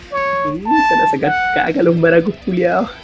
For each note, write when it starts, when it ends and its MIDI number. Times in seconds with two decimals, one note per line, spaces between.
0.12 0.52 73
0.66 1.13 81
1.24 1.67 78